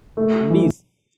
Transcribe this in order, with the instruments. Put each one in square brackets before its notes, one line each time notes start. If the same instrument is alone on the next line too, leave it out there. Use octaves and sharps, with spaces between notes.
[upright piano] A3
E3